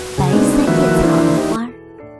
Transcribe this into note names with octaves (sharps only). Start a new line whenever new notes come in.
C#3 G#4
G#3 B3 C4 D4 D#4
D#3 F3 A#3 F#4 B4 E5
E3 A#3 D4 E4 C5
D#4 G4